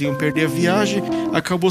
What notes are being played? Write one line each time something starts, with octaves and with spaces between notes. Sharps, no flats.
C5
C4
E4
C3
A3
C4
F4
E4
D#4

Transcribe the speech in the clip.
iam perder a viagem, acabou